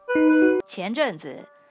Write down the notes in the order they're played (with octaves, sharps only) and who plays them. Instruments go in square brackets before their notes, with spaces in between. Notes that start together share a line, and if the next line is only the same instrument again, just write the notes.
[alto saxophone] B4
[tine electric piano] D#4
[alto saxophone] B4
[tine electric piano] F#4